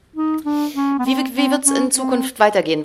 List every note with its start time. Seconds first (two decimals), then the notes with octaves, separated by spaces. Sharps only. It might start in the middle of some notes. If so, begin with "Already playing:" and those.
0.16 D#4
0.45 D4
0.76 C#4
0.99 B3
1.06 C4
1.35 C4
1.65 C#4
1.94 C4